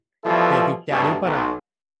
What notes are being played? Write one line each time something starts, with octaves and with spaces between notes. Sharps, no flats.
B2 E3 F3 G3 E4 A4
A1 D2 G2 B2
B1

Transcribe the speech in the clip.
beneficiario para,